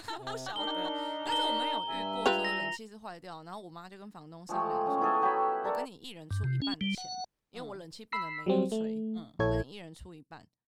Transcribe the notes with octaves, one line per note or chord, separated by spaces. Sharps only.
C3
D4 D#4 A#4 G7
A#5 G7
G2 E5 G#5
F4 G4 B4 F7
A#6
F3 G#3 A3 G4
C#4
B3 E4 G#4 A4
F#3 G4 A4 B5
A4 A#4 D5
G2
C3
C#4
G3
F#5
B5 E6 B6 C7
F#3 G3 C4
A3
A#1 E4 A4 C#5 G#6